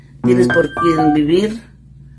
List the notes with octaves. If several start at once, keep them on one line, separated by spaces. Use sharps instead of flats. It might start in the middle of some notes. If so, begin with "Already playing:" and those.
B2
G6
D6
F#5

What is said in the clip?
tienes por quién vivir